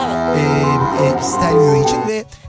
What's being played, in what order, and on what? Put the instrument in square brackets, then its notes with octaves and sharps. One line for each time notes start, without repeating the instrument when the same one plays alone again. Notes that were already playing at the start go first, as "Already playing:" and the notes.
Already playing: [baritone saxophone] E2
[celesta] E5
B4
B4
C6
[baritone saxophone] G2 [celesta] B5
[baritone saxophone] F#2
[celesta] C5
[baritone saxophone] E2
[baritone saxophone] F#2 [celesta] F#5
[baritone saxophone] G2 [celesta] C6
[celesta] A4
A5
[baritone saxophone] B2 [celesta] G5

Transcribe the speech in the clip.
Evet. E, e, Stelvio için ve